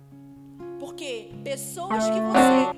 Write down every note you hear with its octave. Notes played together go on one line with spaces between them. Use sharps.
A3
F#3 C4 D4 F#4